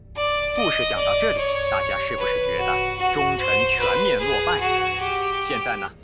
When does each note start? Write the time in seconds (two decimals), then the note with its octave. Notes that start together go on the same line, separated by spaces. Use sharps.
0.16 D5
0.57 D#5
0.97 D5
1.38 C#5
2.18 B4
2.59 F#4
2.99 F#4
3.39 C5
3.79 B4
4.20 G#4
4.60 F#4
5.00 G4